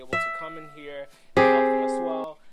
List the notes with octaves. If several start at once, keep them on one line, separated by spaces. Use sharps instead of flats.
E5
C4 G4 G#4